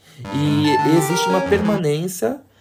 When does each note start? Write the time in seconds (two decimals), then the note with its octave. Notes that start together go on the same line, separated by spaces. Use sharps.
0.25 G2
0.45 G#2
0.64 A5
0.79 D3
0.96 G4
1.10 A#4
1.30 C#4
1.46 F2
1.65 E3